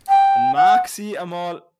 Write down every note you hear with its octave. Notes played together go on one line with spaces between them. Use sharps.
G5
F#5